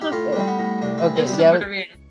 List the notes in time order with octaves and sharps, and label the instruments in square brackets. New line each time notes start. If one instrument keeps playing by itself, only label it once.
[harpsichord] G4
A2 F4
D4
G3 C4
B3
A2
C2 D4
C4
E3
C4
G3
D4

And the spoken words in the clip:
eh, ok, ya.